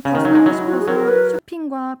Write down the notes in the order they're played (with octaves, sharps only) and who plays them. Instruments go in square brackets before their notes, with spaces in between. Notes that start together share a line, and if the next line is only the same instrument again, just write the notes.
[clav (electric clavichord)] C#3 [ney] C#4
[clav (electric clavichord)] D#3
[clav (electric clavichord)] F#3 [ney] D#4
[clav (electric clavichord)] G#3
[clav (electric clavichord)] F#3 [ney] E4
[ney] F#4
G#4
[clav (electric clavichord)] F#3 [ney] A#4
[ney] B4